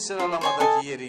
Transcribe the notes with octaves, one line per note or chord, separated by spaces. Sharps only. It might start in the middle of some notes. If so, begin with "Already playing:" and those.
F4
C5 C#5 G#5
A4 D#5 G#5 A5